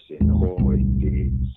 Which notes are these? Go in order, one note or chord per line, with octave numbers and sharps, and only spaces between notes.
A1 D#2 G#3
D1 B1 G3